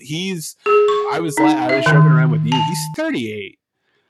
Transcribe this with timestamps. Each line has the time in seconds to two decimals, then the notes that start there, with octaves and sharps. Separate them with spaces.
0.66 G#4
0.88 C#6
1.37 D#4
1.69 E5
1.86 D#3
2.52 A5